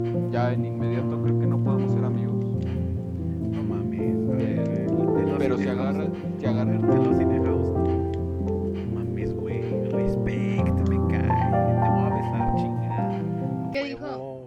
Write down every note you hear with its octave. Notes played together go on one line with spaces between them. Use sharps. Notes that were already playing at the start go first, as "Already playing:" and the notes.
Already playing: A#2 F4
F3
A#2
A#2
A#2
A#2
A#2
F3
G3
A#2
G3
G3
F2
F2
F2
E3
A2 E4
G3
F4
A2
F4 A4
A2
C3 A4 C5
E3
A#4 D5
G3
E4
E3 F4
G4
A4
G2 G4 A#4
G2
G3
G3
F3
F3
A2
F3
F4
C3 E4 G4
F2 F4
E4 G4
F2
A#4
F4 A4
C3
F2 E4 G4
F2
F2
G3
A4
G4
G3 F4
A#2
F4
G3
F4 A4
A#2
A4
A#2 G4 A#4
G3 A4 C5
G3 A#4 D5
A#2
G3
F2
G3
E3
A#2
A5
G3 G5
D5 F5
A#2
G5
F5 A5
G3
A#2 G5 A#5
A#2
G5 A#5
F3
A#2
A#5
G3 F5 A5
E3
C3